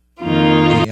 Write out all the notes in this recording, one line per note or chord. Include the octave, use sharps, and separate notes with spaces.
F2 D#3 A#3 D#4 F4